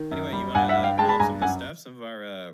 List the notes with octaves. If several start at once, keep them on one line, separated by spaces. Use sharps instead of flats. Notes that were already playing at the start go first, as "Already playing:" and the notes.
Already playing: D#3
F#2
G3
G2 F#5 G#5
E5 F#5
G2
F5 G5
G#3 G5 A5
A5 B5
G2 G#5 A#5
F#2 F#5 G#5